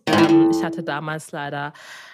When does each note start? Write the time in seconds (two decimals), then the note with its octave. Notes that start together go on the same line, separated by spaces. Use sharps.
0.07 D#3
0.13 G#2
0.18 E3
0.23 G2
0.29 F2